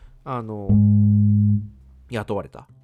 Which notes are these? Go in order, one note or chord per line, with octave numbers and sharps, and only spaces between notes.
G#2